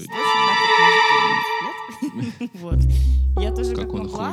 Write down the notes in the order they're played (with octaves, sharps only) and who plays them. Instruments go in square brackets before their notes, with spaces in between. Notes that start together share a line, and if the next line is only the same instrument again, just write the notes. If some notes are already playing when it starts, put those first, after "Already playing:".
[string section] A4 A#5 B5 D6
[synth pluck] C2
F#4